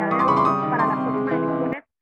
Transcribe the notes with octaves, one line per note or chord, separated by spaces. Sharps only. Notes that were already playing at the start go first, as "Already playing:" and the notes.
Already playing: E3 G3 D6
F2 C#6 D#6
C6 D6
C#3 B5 C#6
C6 D6
G3 C#6 D#6
D#3
C2 C6 D6
C3
G#3
E3
C#2